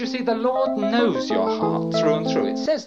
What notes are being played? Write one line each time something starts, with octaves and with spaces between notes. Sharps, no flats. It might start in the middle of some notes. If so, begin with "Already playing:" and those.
C4
C4
D#5
C4 E5
E5
D#4 C#5
C5
A3 G#4
A4
E3 G#4
A3 E5
C4